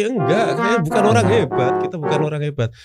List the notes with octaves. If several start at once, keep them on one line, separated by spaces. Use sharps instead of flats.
C3 E3 F4 G4
A#3
C#3 A#3 B3 F4
G#1 E2 C3 F3 F#3
G#2 F3 F#4
A#2 F#3 G4 A4 A#4